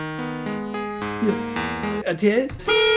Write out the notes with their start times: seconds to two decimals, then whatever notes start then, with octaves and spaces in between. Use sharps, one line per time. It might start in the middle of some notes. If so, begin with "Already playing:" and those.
Already playing: D#3
0.19 B3
0.46 G#3
0.74 G#4
1.01 G#2
1.29 A#3
1.56 E2
1.83 G#3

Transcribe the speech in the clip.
Hier, RTL.